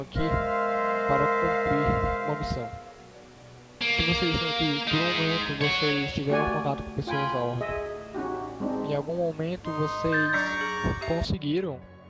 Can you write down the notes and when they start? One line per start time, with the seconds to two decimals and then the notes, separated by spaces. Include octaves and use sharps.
0.16 G#3 A#4 C5 E5 F5
3.81 A#3
4.00 A#3
4.87 G#3 D#4
5.61 C#5 F#5
6.30 A3 A#3 F#4 G4 D5 G#5
7.07 F4 G5 G#5 B5
7.61 G#4 D#5 E5
8.15 C#4 D#4 F#4 G4
8.60 G#3 C4 D4 D#4
9.65 D#4 C6
10.13 G6 A6
10.33 F#3 D4 D5 A#5 C#6 D6
10.61 G#4
11.01 G4 E5 A#5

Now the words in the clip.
aqui para cumprir uma missão. Se vocês estão aqui, por um momento vocês tiveram contato com pessoas da ordem em algum momento vocês conseguiram